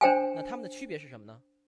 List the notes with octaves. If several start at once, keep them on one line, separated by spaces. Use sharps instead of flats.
D4 C5 G5 G#5